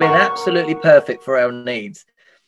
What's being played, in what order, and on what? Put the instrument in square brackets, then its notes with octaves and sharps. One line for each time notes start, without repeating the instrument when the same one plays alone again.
[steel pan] A#4 F#5 C#6